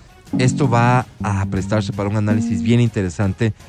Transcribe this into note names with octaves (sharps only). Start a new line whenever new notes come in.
C#3 F#3 A#3 C#4
G2
A#3